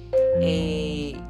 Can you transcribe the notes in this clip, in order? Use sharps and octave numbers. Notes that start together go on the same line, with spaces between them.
C5
F2 F3 C4